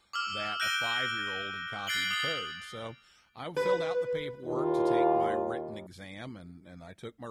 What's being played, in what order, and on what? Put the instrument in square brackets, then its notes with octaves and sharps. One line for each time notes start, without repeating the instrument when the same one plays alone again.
[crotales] D6 E6 F6
F#6 G6 A#6 D7 D#7 G7
F#6 A6 C7 D7 F#7 G7
D#6 A6 C7
[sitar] B4
[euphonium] D#2 [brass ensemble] A#3 E4 F4